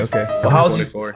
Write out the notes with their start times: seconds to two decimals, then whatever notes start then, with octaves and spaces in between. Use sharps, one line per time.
0.13 E5
0.29 D#5
0.43 A2
0.50 C#3
0.58 C3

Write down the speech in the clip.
Okay. Well, how old, you, 24.